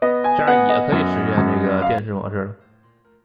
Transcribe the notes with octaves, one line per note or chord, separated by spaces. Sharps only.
B3 D#5
G#5
B3 F#5
D#5
F#2
F#2
F5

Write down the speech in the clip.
这样也可以实现这个电视模式。